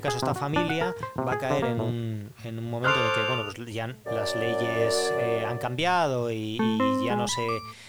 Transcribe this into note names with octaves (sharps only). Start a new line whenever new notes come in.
G#4
C3
F#4
D4
F#5
A#4
C5
C3
G#4
D3
A#3
A2
A4 C5 C6 D6 D#6 F6 F#6 F7
F#2 D5
A3
C4
G#3
B5
D6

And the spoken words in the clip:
caso, esta familia va a caer en un, en un momento en el que bueno, pues ya las leyes eh, han cambiado y, y ya no se